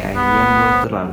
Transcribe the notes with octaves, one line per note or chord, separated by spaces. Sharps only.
B3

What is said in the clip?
akhirnya gue terlalu